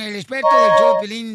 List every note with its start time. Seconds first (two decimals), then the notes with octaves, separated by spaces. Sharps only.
0.43 C#5 D#5 A#5 C#6